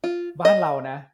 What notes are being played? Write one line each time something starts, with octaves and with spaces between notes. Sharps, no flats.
F4
D#5